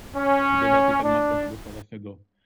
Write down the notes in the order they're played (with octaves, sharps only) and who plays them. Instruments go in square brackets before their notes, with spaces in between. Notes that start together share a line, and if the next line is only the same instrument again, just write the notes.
[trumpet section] C#4
D4